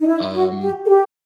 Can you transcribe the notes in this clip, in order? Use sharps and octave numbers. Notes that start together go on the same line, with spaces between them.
D#4
E4
F#4
G4
A4
G4